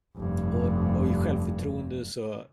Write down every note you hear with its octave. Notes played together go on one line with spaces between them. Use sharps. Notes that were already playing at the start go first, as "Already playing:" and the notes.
F1 G2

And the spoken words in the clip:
och, och, i självförtroende så,